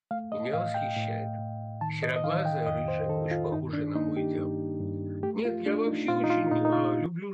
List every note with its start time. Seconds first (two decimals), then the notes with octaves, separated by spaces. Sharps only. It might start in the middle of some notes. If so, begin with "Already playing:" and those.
0.11 A3 F5
0.32 D#5
0.53 A2 F5
0.74 G5
0.96 A2
1.39 A2
1.81 D#3 A5
2.03 D#5
2.16 D#5
2.24 D#3 F5
2.45 G5
2.66 F2 D#5
2.88 C5
3.09 D#3 A4
3.31 F4
3.52 G2 D#4
3.73 D4
3.95 A#3 D#4
4.17 G4
4.38 G2
4.80 G2
5.23 A3 G4
5.45 F4
5.66 A3 D4
5.87 D#4
6.08 A#2 F4
6.24 D#4
6.30 F4
6.51 A#2 D#4
6.65 D#4
6.72 F4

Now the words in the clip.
меня восхищает. Сероглазая, рыжая, очень похожая на мой идеал. Нет, я вообще очень э, люблю